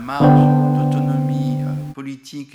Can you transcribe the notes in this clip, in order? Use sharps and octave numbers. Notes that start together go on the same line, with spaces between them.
D3 B3 D4 C5 G5